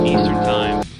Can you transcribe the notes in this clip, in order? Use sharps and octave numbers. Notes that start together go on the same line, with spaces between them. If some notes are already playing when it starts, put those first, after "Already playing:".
Already playing: G#2 F3 A3 D4
G#2